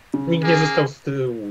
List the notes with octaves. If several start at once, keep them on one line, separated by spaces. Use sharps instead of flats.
C#3
A#3 G#4